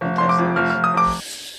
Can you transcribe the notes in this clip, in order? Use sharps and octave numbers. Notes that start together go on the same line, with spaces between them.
F1
F1 C6
D6
F2
F1 F6
F1 F6
D#6
F1 D6